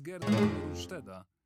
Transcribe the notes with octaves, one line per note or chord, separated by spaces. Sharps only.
C#3
G#3
A2
G#3
F2